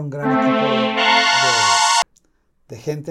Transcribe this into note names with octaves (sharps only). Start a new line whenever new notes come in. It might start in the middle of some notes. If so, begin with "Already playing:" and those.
A3 C4
F5 A5 A#5 C6 C#6 F#6